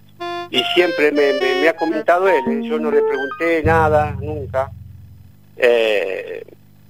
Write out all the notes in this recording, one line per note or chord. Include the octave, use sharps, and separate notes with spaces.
F4
F5
C5
D5
F#4
G#5
A3
A#5
A#3
A4
G6
D#6
F2 A2 C3 F#3